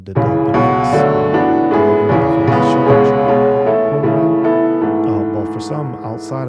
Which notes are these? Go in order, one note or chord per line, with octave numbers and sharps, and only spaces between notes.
C#2 C#3 E3
C#2 B2 F#3
D3 F#3 A3
E3 B3 D4 F#4
A2 G#3 B3 E4 G#4
E2 C#3 E3
C#3 E3 G#3 B3
C#2 B2 G#3 C#4 G#4
B2 G#3 C#4
E3 A3 E4 A4
C#3 E3 A3 E4
E3 B3 E4 A4
G#2 E3 A3